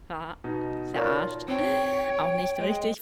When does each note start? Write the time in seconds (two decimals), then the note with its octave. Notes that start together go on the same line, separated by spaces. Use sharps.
0.44 B2 D#4
0.94 F4 A#4 C#5 D5
1.48 C4 C#5 G5
2.60 G#3 C5 D#5